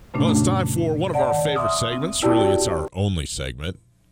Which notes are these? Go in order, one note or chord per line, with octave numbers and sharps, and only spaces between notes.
F#2 A#2 C#3 A3 C#4 D4
C#5 D5 F#5 A5
D#3
E5 C6 D6 D#6 F6
C4
E4 F#4 G4 D5 G5 A5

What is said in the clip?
Well, it's time for one of our favorite segments. Really, it's our only segment